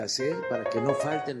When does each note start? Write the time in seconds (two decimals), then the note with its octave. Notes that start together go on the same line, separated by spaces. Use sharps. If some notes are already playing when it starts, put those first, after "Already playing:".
0.20 C5
0.32 A#4
0.43 C5
0.54 D#5
0.66 C#5
0.77 G#4
0.89 C#5
1.00 D#5
1.11 F#5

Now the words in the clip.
hacer para que no falten